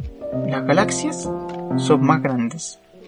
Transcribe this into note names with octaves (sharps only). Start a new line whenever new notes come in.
D5
C3 D#5
F3
F3
C3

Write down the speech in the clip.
las galaxias son más grandes.